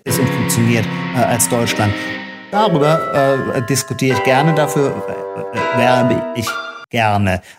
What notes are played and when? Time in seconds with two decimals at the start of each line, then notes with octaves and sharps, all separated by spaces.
0.07 F2 C#3 F3 F#3 B4
1.65 G3 C4 D#4 A#4
2.53 G4 G#4 C5 C#5 E5 C#6
2.80 E5 E6 F6 B6
3.16 E5 C6 F6 G#6 A6
4.10 G2 G4 C5 B5
5.57 B3 E4 A#4
6.47 D6 F6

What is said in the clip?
ist und funktioniert äh, als Deutschland. Darüber äh, diskutiere ich gerne, dafür äh, werbe ich gerne.